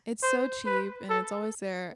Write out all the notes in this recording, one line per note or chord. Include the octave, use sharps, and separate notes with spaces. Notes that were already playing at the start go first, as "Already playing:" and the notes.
C5
B4
A4